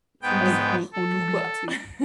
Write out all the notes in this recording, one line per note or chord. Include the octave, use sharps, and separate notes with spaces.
G#2 B3 G5
A4